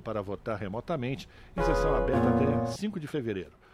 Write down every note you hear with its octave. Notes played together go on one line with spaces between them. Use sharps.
E1 C#4 F4 G#4 B4
F2 A#2 B3 F4 C#5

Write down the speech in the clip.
para votar remotamente, em sessão aberta até 5 de fevereiro.